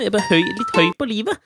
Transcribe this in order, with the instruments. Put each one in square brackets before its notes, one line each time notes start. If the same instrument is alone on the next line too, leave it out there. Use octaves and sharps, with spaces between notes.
[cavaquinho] A#5
[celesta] A6
E6
[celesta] E4 C6 [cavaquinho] A4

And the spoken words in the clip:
Jeg ble høy, litt høy på livet.